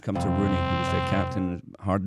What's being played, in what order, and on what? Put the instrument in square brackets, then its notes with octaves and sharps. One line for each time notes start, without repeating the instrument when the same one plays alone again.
[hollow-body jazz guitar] C2 [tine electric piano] F2 [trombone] C4